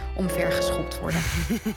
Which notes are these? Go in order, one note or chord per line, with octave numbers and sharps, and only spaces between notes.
D#3 F3 A3 C#4 C#5